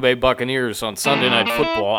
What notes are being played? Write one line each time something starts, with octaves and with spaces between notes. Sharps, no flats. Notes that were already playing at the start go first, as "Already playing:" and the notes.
E3 A3
G2
A#3 D5
E4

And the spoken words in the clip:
Bay Buccaneers on Sunday Night Football.